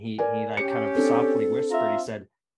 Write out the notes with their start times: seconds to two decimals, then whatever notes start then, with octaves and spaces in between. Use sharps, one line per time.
0.18 A#4 D5 G#5
0.57 C#4 G4 C#7
0.95 C4 D4 A4
1.71 F4 E5 A#5